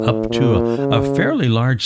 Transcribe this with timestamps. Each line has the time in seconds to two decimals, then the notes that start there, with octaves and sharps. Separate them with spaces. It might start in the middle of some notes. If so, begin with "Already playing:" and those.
Already playing: A2
0.30 A#2
0.78 C#3